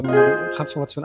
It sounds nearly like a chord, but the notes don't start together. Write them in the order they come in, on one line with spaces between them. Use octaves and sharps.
F4 D#5 G#4 C5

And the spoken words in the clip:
ähm, Transformation